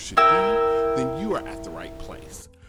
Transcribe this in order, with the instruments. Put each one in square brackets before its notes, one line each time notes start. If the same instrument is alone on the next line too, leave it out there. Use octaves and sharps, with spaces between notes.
[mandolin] E4 A#4 G5 E6